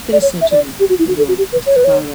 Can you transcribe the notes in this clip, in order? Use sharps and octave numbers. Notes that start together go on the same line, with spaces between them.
D5
C#5
E5
D5
G4
F#4
E4
F#4
A4
F#4
G4
B4
C#5
B4
C#5